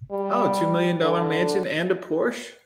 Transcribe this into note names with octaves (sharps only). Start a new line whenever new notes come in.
G3
D3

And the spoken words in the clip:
Oh, $2 million mansion and a Porsche?